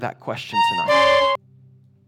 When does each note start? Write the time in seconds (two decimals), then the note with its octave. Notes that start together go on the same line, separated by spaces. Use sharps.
0.53 A#5
0.88 C#4 C#5 D5 C6